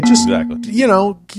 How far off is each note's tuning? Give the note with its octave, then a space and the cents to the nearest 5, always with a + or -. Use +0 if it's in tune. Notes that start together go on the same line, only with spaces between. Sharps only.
A#3 +35